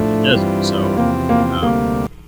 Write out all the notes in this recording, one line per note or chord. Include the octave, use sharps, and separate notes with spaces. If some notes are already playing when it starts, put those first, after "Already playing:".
Already playing: A2 F3 A3 D4
G2 E3 G3 C4 F4
E2 C3 F3 A#3 C4
A#3
D2 C3 G3 A#3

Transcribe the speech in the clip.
in the desert. So um,